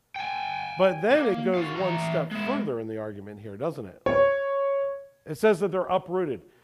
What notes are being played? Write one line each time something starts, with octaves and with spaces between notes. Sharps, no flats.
G5 G#5
A#3
F#4 F5
E3 A#5
G#3 E4
C#5